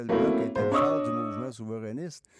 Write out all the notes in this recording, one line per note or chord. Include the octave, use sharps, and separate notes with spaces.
F#3 A3 A#3 C4 C#4 E4
G#2 C5
D4 C#5 D#5 C#6 D#6 E6